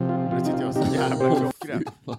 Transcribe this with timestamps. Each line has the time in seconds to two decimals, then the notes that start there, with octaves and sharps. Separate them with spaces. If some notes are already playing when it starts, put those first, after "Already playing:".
Already playing: C3 F3
0.09 F4
0.31 C3 F4
0.45 D#4
0.53 F4
0.76 C3 D#4 G4
0.98 F4 A#4
1.20 C3 G4 C5